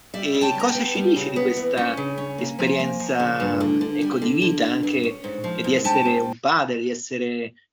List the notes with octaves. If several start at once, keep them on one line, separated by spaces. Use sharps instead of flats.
G3 D5 E5
C#3
G5 A5
G3 A#5
G5 A5
B3
G3
C#3
B3
E3
C#4
C#3
C#4
A#3
F3 G#5 A#5
A#3
F3
C#3
G2
D3
D3
G3
D3
D3
D3
G2
C#4
G#2
F3
G#2
C#4 G5 A5
G#2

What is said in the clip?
E cosa ci dici di questa esperienza ecco, di vita anche di essere un padre, di essere